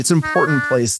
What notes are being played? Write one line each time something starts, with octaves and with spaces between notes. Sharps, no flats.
D#4
C#5
D4